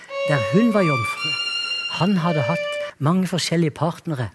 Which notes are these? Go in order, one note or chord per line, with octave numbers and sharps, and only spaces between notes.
C#5
D6
F6
D5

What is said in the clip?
der hun var jomfru. Han hadde hatt mange forskjellige partnere.